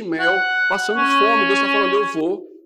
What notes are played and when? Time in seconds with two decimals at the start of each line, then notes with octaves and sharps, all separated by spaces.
0.20 F#5
0.97 C#4